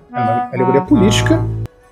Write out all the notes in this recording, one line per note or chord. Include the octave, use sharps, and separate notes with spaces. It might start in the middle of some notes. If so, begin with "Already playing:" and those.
B3
F#3
A1 B2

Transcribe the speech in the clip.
É uma alegoria política